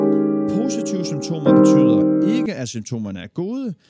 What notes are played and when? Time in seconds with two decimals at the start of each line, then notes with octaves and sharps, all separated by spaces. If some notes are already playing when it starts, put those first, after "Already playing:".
Already playing: D#3 G#3 C#4 G4 A#4
1.45 D#3 G3 C4